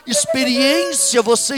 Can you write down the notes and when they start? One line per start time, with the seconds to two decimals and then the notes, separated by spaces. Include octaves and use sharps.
0.14 D5
0.27 E5
0.41 D5
0.54 C#5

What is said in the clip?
experiência. Você